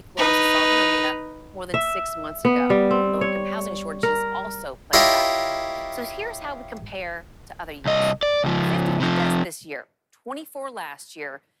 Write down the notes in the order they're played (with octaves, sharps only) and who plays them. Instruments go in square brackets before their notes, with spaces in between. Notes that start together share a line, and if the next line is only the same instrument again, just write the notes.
[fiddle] D#4 B4
[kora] E5
B3
G3
C4
C#5
A#4
[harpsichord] E4 F4 G4 A#4 C#5 D#5
[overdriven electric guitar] C2 D#5
D5
C#2 F3
C3 F3